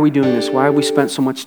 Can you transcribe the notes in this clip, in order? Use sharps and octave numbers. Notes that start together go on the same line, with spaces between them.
D4 G4 A4